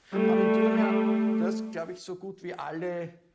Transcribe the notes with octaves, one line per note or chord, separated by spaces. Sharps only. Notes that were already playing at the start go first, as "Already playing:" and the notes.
G3 A3